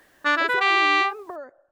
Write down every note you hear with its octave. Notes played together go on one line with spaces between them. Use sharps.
D4
E4
B4
G4